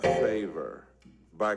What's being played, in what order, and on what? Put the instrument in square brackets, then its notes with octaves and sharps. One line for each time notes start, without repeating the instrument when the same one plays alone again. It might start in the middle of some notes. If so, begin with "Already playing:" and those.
[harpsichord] F2 F3 G4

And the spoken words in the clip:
favor by